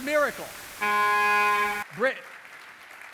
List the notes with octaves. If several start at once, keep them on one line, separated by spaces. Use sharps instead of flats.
G#3